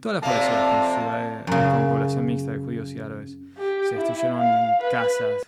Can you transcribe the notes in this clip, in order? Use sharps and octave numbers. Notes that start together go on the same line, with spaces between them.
F2 C3 A#3 C4 D5 E5 F5 A5
F#2 C#3
G4
E4
F5
B4